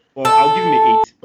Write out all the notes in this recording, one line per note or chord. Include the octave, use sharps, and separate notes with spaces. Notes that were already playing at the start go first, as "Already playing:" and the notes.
A4